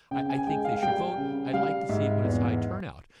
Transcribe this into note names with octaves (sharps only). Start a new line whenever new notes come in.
C#3 G5
G#5
G#3 G5
F5
G3 G5
C#3
G3 F5
G#2 E5
E2